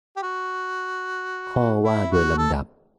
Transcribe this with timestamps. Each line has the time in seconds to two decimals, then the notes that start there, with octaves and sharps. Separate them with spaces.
0.17 G4
0.23 F#4
1.84 E4
2.11 F#4
2.38 A4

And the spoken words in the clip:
ข้อว่าโดยลำดับ